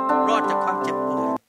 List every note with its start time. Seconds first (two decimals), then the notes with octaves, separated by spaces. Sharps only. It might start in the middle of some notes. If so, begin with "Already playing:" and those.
Already playing: G3 A3 C4
0.09 D3 D4
0.44 G3
0.81 C3
1.17 E3 A3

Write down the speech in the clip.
รอดจากความเจ็บป่วย